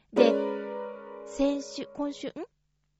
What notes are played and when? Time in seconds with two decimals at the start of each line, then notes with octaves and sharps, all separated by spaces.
0.16 G#3 C#4 A#4 B4 D5